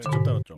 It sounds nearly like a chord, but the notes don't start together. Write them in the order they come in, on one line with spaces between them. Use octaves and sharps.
D3 B2 G#2